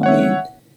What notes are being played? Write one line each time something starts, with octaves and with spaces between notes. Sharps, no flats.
C#5 E5 F#5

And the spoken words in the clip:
I mean,